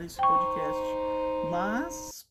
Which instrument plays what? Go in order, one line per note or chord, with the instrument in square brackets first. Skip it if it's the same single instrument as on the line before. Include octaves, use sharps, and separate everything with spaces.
[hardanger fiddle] D#4 C5 [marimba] G5 C#6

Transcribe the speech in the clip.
esse podcast. Mas,